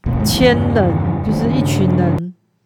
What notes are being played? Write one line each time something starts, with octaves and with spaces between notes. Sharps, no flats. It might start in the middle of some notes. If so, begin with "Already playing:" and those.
D#2 B2 A3
G#2 A3
E2 G2 C#3 E3
D#3 A3
G2 C#3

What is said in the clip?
千人，就是一群人